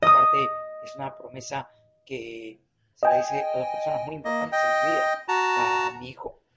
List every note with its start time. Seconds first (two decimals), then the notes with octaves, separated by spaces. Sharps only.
0.02 D#5 D#6
3.03 D#5 G5 G#5
4.25 A#3 D#5
4.52 D#5 G5
5.28 F#4 A5 A#5